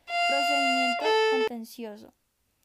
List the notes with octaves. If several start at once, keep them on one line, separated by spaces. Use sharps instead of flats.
F5
A4